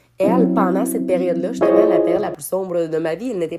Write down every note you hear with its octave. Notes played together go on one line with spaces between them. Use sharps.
F#3 C4 C#4 E4
E4 F4 G#4 C5 C#5 D#5